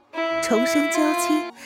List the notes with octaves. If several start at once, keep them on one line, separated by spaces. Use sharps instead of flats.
E4
E4
F4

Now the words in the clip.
《重生娇妻》，